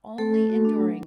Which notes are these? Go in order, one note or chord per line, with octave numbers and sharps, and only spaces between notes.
A3 A4
A3
F#4
D4
F#3